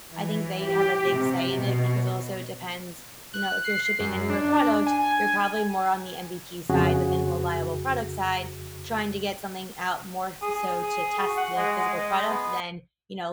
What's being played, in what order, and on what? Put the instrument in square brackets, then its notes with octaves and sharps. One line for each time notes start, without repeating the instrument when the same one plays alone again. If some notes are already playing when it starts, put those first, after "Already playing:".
[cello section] E3
G4
C3
B2
[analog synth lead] F#6
C7
F#2
D4
G#5
[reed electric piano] F2 C#3 F#4 G#4
[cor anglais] G#4
F#4
F#5
G#3
G#3
B3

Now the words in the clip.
I think they have a big say in it because also it depends. You know, if you're shipping a newer product, you're probably more on the MVP side, the minimal viable product side, trying to get something out more so to test the physical product than you know